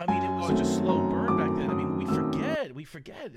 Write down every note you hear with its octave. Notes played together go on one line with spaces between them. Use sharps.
F#2 G#5
D#3 F#3 A3 C4
F#2 A#5
D#3 F#3 A3 C4 D6
F#2 D#6
D#3 F#3 A3 C4 E6